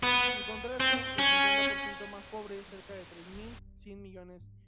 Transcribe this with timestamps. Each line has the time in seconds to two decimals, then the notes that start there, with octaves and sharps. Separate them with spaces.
0.03 B3
0.80 C4
1.19 C#4